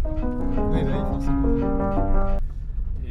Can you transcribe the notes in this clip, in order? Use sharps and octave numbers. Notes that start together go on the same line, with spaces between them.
D#4
B3
F#2
G#3
F2
G3
C#3
C#3
A#3
G3
G3
G2
G3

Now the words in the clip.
Là, on va prendre à droite. Ouais, bah oui, forcément, ouais.